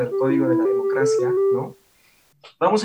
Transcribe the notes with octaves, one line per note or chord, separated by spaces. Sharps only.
G4
E4
E4
G4
G4
A4
F#4
G4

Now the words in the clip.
del Código de la Democracia, ¿no? Vamos